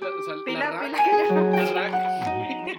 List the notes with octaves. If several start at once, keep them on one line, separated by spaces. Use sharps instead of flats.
G4
A#4
G#5
G#4
F#3
G5
F#5
D#4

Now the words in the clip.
La, o sea, pila, la, RAC, que ya... la RAC, muy, muy